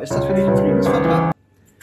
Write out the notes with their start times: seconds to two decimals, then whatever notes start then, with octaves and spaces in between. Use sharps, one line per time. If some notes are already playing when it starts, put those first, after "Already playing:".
Already playing: D#5
0.10 C#2 C#5
0.29 G3 C#5
0.48 C#2 B4
0.67 C#3 A#4
0.86 G#1 B4
1.05 E3